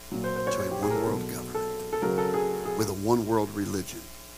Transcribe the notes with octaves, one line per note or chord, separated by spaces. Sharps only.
A#2 F#3
C5
C5
C#5
C#5
G4
G#4
A#4
A4
B2 F#3
A4
A4
C#3 F#3 A#4
A4
G#4
G#4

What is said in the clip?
to a one world government. with a one world religion